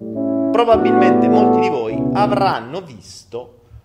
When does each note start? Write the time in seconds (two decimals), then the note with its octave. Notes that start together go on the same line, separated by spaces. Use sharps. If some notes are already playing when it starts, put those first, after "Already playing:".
Already playing: A2 G3
0.15 C#4 E4
0.73 A2 G3 B3 D4 F#4
1.30 F#4 A4
1.88 C#2 B2 G3 B3 C#4 E4
2.17 C#4 E4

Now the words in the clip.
probabilmente molti di voi avranno visto